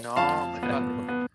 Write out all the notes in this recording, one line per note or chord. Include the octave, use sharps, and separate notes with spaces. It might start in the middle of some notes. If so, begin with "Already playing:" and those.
F2 F5 A5
B3
B3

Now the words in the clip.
No, ma Cioè infatti